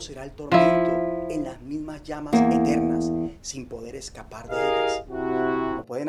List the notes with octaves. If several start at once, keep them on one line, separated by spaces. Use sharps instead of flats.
F3 E4
E2 A#3
E4 G4 G#4 A#4 D#5 F5
C3 E4 F#4